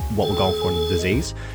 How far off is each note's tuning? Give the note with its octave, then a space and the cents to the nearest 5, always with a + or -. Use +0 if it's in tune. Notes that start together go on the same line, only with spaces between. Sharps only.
A4 -45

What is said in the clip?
what we're going for in the disease,